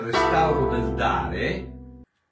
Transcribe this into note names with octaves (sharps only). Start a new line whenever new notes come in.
C2 B3 E4 F4 G4 A4 E5